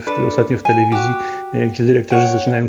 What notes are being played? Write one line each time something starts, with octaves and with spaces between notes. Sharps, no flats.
D4 A4 B4
G#5
F#4 G4
C#5 F#5 G5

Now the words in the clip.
w, ostatnio w telewizji, y, gdzie dyrektorzy zaczynają